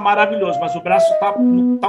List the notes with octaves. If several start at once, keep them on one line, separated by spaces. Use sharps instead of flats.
D5
F5
E5
D#5
B3